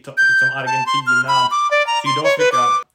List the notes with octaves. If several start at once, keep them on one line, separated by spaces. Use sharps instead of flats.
G6
A5
C6
F6
B5
D6
D5
A#5
C6
C#5
B4
D6